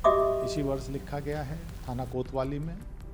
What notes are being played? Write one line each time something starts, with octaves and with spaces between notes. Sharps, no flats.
F#4 G4 D#5 E5 D6 D#6